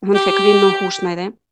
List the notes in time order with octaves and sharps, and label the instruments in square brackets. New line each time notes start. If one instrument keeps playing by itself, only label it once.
[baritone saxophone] G4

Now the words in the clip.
Hún fekk vinnu og húsnæði.